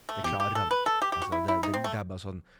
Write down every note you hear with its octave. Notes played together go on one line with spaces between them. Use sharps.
A3
G4
G4
A4
B4
A4
G4
G4
F#4
E4
E4
D#4
C4
A3